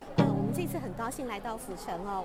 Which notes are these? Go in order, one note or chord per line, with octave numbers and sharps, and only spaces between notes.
B2 D#3 G3 C#4